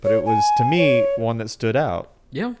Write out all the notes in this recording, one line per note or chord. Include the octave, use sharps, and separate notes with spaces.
C#5
G#5
C#5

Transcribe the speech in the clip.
But it was to me one that stood out Yeah.